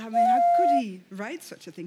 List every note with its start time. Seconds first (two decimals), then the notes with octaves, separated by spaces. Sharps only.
0.14 F5
0.25 F#5
0.37 F5